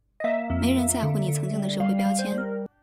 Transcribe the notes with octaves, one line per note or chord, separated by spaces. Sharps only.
D#5
A#3 E5
F2
A#3
D3
D3
G3
G3 F5
F5
G3
C5
G3
A#4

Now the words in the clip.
没人在乎你曾经的社会标签，